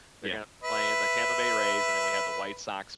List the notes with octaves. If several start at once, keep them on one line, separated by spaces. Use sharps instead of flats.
B4 E5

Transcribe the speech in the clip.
They're yeah. going to play in the Tampa Bay Rays, and then we have the White Sox